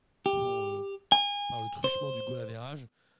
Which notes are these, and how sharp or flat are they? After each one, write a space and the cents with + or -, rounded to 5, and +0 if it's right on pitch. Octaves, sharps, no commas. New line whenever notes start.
G4 +15
G#5 -30
C5 +10